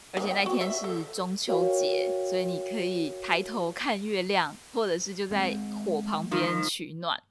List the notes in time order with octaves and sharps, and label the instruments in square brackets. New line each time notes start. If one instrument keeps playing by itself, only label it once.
[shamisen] D#3
G5
F#4
E5
A4
[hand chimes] F#4 A#4 C#5 F5 G5
[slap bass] G#3 C4
[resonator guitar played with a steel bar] D#3 F3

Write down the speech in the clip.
而且那天是中秋节，所以你可以抬头看月亮，或者是就在火旁边取暖。